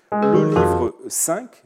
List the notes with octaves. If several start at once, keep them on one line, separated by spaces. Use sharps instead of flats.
G#3
G#4 B4
D#3
G#4
F2 F#4 A#4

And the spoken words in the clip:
le livre 5